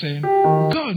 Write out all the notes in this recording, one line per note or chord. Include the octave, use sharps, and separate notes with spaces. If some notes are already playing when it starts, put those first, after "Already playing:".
G4
D#3